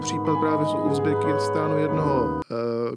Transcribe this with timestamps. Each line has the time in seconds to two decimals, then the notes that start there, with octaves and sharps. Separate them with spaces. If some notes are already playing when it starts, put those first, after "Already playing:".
Already playing: G#2 D#3 B3 D#4 B5
0.25 B5
0.35 G#5
0.48 D#5
0.73 G#4
0.86 G#2 G#3 B3 D#4 G#4
0.99 G#4
1.12 B4
1.24 C#5
1.63 C#5
1.88 D#2 C#3 B3 D#4 B4